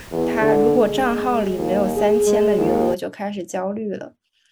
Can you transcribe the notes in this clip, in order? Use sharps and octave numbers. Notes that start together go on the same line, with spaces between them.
E2
D3
G#3
D#2
G#4
G#3
D#2